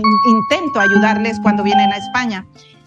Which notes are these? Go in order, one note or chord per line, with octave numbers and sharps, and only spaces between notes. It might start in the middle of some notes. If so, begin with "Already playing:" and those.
C#6
G6
G#3
G#3
G5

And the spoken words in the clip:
intento ayudarles cuando vienen a España.